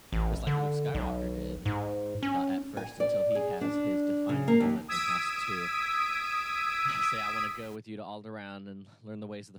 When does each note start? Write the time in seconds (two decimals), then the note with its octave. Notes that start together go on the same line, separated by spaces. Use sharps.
0.12 A1
0.47 D3
0.94 B1
1.66 G#2
2.23 C#4
2.77 G#5
3.00 D5
3.35 G#4
3.61 D4
4.29 C#3
4.48 A#3
4.60 D#2
4.88 D#6 E6 G#6 B6 D7 D#7